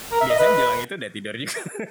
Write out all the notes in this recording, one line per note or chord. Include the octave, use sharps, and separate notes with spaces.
A#4
E5
D#5
B4